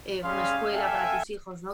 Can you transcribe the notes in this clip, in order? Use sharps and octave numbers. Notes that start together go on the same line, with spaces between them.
G3 C#4 G#4 F5 C6
A4 E5 F5 G5 G#5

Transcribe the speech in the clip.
una escuela para tus hijos, ¿no?